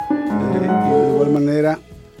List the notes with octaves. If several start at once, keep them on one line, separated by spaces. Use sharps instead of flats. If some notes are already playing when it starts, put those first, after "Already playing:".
Already playing: G#5
D4
G#2
F#3
G#2 F#5
A3
A3